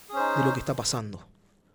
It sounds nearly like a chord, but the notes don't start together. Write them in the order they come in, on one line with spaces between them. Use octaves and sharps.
G#4 C#4 C5 D#4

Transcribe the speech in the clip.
de lo que está pasando.